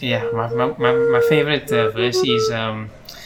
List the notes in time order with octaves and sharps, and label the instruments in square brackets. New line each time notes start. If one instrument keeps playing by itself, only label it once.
[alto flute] C5
A#4
A#4
A#4
A4
F#4
F#4
A4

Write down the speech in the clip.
Yeah, my my, my, my favorite uh, verse is um,